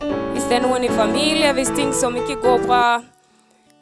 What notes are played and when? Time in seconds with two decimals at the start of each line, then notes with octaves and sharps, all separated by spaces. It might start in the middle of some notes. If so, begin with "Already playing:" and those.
0.01 D4
0.09 A2 G3 C#4
0.35 C#4
0.62 B3
0.87 A2 F#3 A3 C#4
1.02 E4
1.14 D4
1.31 D4
1.40 E4
1.66 A2 E3 A3 A4
1.73 B4
1.81 A4
1.92 B4
2.18 A4
2.44 A2 E3 G3 G4